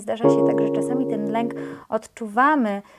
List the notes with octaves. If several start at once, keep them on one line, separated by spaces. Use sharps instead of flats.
D3 C#4 F4 G#4 A#4 C#5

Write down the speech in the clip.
zdarza się tak, że czasami ten lęk odczuwamy